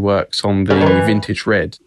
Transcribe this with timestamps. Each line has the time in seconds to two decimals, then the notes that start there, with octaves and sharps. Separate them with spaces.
0.70 C#3
0.76 B2
0.81 D#3
0.86 E3